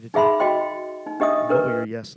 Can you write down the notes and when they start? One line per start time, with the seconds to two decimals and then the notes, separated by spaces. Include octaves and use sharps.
0.14 D#4 G#4 E5 B5 C6
0.40 F#4 D#5 G5 C6
1.06 D#4
1.20 D4 G4 D#5 E5 D#6
1.49 D4 A#4 B4